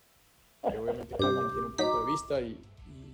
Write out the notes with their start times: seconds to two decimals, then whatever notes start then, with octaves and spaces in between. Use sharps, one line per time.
1.19 G2 C3 G4 D6
1.78 F#3 D#4 A#5 D6 B6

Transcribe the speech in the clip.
Obviamente cada quien tiene un punto de vista y